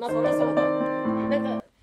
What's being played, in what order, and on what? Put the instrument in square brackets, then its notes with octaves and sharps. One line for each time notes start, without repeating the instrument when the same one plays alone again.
[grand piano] D#3 C5
D5
D#3
D5
C4 D5
C4
A2
A2